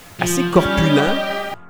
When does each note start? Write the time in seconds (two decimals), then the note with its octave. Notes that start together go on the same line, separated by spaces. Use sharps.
0.19 F3
0.57 G3 C#4 G4
0.88 D#5